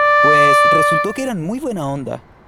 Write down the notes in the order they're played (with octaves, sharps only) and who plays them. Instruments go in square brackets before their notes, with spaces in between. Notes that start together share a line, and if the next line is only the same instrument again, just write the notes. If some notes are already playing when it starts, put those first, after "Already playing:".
Already playing: [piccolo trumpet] D5